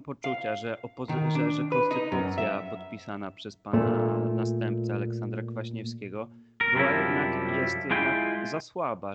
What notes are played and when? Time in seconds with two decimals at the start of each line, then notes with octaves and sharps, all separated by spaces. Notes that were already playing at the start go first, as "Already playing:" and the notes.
0.24 F5
1.09 D#3
1.35 D4
1.72 B4
1.91 D#4
2.12 F#2
2.38 E5
3.73 A#2 A3
6.61 A#4
6.75 F#2 C3 F3 G3 E4
7.91 G#3 E4 F4 G5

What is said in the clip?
poczucia, że, że, że konstytucja podpisana przez pana następcę Aleksandra Kwaśniewskiego była jednak, jest jednak za słaba,